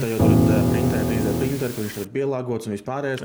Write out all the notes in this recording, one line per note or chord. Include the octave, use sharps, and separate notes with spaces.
E1 A1 F#2 A2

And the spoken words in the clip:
tad jau tur ir printē, 3D printeri, ka viņš tev ir pielāgots un vispārējais.